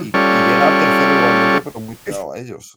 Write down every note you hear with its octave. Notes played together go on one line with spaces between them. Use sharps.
G3 C#4 F4 A4 C#5 D5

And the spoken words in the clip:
y, llega a tercero igualmente, pero muy pegado a ellos.